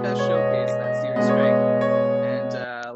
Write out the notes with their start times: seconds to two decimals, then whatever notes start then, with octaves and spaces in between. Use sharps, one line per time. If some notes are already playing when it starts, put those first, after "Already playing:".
Already playing: B2 G#3 B3
0.19 C#5
0.35 D#5
0.84 D#5
1.16 B2 G#3 B3 D#5
1.29 C#5
1.43 D#5
1.81 C#5